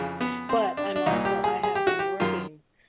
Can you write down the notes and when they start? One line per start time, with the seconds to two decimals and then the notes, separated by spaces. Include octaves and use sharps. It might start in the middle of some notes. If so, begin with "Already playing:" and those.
Already playing: F2 C#3 E3
0.21 B3
0.49 C4
0.77 D4
0.96 D4
1.06 C2 A#2 D#4
1.25 G4
1.44 G#4
1.63 G#4
1.75 G4
1.87 F#4
1.99 G4
2.20 F#2 D#3 F4